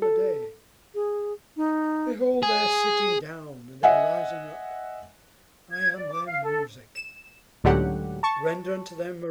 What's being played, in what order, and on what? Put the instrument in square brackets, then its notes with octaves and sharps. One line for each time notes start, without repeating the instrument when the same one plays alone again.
[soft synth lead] A4
[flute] G#4
D#4
[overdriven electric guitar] G#4
[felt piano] D#5 E5 F#5 G#5
[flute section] G#6
D5
D6
F5
A4
[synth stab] E7
C#2 A2 D3 F#3 G4 F#5
A5 C#6